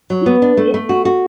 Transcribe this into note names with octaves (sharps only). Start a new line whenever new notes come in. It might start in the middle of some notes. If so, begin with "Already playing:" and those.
F#3
B3
D4
A3
A3
F#4
F#4